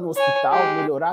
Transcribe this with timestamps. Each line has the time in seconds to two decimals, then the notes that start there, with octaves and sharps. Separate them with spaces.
0.16 C#5 G#5
0.51 G#3 G4